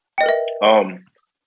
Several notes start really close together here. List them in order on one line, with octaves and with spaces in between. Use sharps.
G5 D#5 B4 A#4 E5